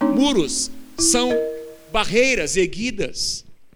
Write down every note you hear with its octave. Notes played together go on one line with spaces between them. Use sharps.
A3 C4 D4 D#4 C#5
E4
A#4 D#5